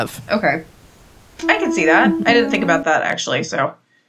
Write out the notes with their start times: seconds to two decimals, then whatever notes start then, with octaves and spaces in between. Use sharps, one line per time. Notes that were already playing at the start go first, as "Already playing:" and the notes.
1.42 E4
2.28 C#4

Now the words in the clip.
of. Okay. I can see that. I didn't think about that actually, so